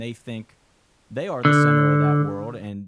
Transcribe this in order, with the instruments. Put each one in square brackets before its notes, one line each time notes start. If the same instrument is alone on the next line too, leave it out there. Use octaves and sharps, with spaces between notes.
[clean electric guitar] D3